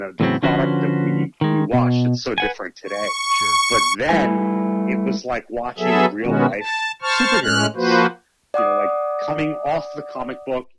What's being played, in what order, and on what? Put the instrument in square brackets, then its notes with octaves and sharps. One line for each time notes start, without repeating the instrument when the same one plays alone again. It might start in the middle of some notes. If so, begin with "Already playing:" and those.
[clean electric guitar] E2 A2 C#3 F#3 B3 C4
D3 F3 C#4 F#4 B4 C5
D#3 G#3
B2
B4 F#5 G#5
[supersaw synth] C#6
[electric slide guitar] G3 A3 E4 B4 G#5
[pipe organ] F#3 B3 G#4 A4 E5
B2 D#3 G#3 B3 C#4 F#4
A5
C5 A5 C#6 F6
A2 G#3 C#4 F6 F#6
F3 A#3 F#4 B4 C5
[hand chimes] D5 F#5 D6 D#6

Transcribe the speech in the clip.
the, the product that we, we watched, it's so different today. Sure. But then it was like watching real life superheroes. You know, like coming off the comic book